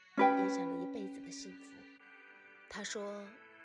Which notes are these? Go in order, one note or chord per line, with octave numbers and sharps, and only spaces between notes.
C#4 B4 G5